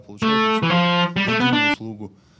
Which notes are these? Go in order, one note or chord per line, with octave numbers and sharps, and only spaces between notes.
A3
E3
F3
G3
A3
B3
D4